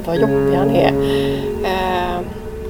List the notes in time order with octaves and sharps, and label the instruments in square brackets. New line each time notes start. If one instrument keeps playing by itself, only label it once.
[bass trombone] C#3 [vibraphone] G#4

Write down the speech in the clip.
vad jobbig han är. Eh,